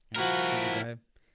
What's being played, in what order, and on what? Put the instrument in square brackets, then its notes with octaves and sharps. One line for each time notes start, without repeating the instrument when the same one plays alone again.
[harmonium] F3 [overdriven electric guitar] E4 A#4 [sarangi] F#4